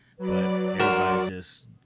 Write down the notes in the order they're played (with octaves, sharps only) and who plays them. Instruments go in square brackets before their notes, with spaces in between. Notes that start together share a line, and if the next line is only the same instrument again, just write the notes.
[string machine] F#3 D5 [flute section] B4
[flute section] D4 F#5 C6 [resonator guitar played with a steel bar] F#4 A#4